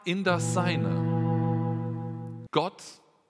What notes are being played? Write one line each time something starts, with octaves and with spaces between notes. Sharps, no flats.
A#2 E3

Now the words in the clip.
in das Seine. Gott